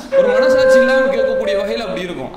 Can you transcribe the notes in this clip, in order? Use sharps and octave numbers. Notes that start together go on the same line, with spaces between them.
C#5
C5
B4
C5
C#5
C5
D5
C#5